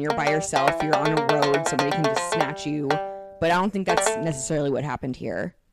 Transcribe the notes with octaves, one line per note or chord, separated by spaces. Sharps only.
A#3
G3
F3
E3
G3
G3
A3
A#3
A3
F3
E3
F3
F3
G3
A3
F3
A3
G3
G3
A3
G3
A3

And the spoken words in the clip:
You're by yourself. You're on a road. Somebody can just snatch you. But I don't think that's necessarily what happened here